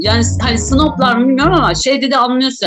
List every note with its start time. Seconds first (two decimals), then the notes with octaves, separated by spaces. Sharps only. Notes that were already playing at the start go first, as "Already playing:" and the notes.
0.05 D1 F#2
0.42 D#2 G#2
0.67 A1 E2
0.81 F3
1.02 G3
1.41 G#1 D#3